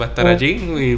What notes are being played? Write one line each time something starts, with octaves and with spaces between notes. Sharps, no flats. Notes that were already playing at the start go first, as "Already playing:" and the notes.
F3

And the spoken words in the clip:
va a estar allí. Y